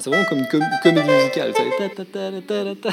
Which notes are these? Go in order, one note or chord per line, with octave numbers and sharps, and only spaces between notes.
E5
G5
G5
E5
D5
C5
A4
C5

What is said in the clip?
C'est vraiment comme une comédie musicale.